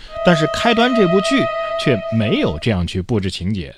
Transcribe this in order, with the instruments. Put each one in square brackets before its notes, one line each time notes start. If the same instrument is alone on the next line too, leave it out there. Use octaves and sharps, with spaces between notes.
[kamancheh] D#5 E5